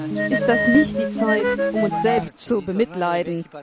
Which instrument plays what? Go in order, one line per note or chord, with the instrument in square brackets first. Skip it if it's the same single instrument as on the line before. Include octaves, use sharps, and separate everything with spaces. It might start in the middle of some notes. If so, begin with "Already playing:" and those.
Already playing: [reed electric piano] C#3 D#4
[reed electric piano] G#3 [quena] D#5
[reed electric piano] D#3 [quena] D#5
[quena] C#5
[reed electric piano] E2 [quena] D#5
[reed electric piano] G#3
[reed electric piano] G#3 [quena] C#5
[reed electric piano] C#4 [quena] E5
[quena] D#5
[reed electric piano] G#3 [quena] A4
[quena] B4
[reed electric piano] E4 [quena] C#5
[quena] E5
[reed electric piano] E3
[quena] G#5
[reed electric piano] E3 [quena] F#5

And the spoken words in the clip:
ist das nicht die Zeit, um uns selbst zu bemitleiden,